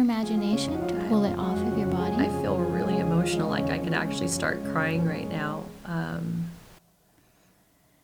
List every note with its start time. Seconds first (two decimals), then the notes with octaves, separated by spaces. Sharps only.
0.23 F3 G#4
0.37 G#3 F4
0.52 C#3 C#4
0.67 F2 D#4
0.75 F#4
0.82 F3 F4
0.97 G#3
1.11 C#3
1.26 F2
1.41 G#3 F#4
1.56 F2
1.71 C#3
1.85 F2
2.00 G#3 G#4
2.15 F2
2.29 C#3
2.45 F2
2.58 F3 G#4
2.73 G#3
2.88 C#3 G#4
3.03 D#2
3.17 F3 F4
3.33 G#3 D#4
3.48 C#3
3.58 D#2 C#4
3.76 F3 C#4
3.92 G#3
4.06 C#3
4.22 F#2
4.36 F3
4.50 G#3
4.65 C#3
4.80 F#2
4.94 A#2
5.09 G#3
5.24 G#3